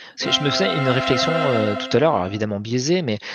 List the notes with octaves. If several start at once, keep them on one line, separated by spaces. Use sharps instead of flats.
C4 E5 F5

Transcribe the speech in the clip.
je me faisais une réflexion euh, tout à l'heure, évidemment biaisée, mais